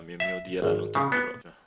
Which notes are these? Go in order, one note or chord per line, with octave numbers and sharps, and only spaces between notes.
E5
G#1
C#3
B3